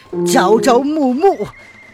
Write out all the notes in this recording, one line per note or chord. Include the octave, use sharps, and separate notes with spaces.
F3
G#3